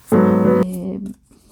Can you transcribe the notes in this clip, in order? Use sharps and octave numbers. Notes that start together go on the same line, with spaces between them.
G#2 F#3 B3 A4
F#3 B3